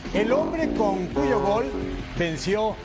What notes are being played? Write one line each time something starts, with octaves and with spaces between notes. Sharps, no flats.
D1
F#1
A#1
C#3
F#2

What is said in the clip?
el hombre con cuyo gol venció